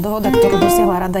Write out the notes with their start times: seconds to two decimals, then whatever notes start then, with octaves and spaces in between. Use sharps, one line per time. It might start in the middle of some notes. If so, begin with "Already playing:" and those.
0.24 C4
0.33 A#4
0.43 G3
0.52 G4
0.62 F4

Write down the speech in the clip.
dohoda, ktorú dosiahla rada